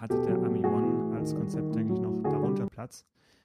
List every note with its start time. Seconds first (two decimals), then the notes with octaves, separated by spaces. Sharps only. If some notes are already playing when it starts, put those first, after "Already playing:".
0.10 B2 G4 A4
0.29 F#3
0.46 B2
0.64 A2 F#4 G#4
0.82 E3
1.00 A2
1.17 D#3
1.36 G3
1.54 D#3
1.71 A2
1.89 F#3
2.07 A2
2.24 D3 F#4 G#4
2.42 G3 G4